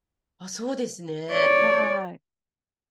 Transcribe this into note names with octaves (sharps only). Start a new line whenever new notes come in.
C#5 D5